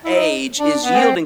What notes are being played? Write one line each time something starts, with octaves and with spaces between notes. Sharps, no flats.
E4
D#4
D4
B3
C4